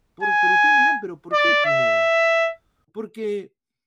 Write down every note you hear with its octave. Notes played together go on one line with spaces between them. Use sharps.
G#5
D5
E5